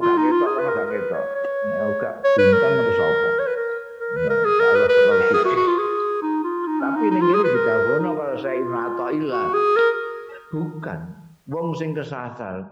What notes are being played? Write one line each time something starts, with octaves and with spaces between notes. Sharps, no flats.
F4
D#4
F4
G#4
B4
A#4
A#4
B4
C#5
C#5
C#5
B4
A#4
C#5
B4
A#4
A#4
B4
A#4
G#4
A#4
B4
B4
A#4
G#4
F#4
F#4
F4
G#4
D#4
F4
D#4
C#4
D#4
D#4
F4
G#4
B4
A#4
D#4
D#4
F4
F#4
G#4
A#4